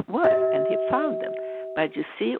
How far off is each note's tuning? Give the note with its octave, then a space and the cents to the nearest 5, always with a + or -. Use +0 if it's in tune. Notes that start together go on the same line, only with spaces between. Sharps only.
G4 -45 E5 -40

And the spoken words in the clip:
were, and he found them. But you see